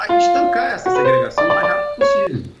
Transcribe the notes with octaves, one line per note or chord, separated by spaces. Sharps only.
F4
F#4
B4
C5
D5
D5
D5
C#5